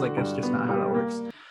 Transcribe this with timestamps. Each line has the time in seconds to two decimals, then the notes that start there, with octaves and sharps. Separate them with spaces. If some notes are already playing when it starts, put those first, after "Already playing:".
Already playing: D3 G3 F#4
0.17 G2
0.43 B3
0.69 G3
0.94 A#3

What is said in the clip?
Like it's just not how that works.